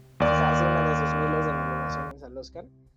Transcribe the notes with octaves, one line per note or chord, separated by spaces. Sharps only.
D#2 D5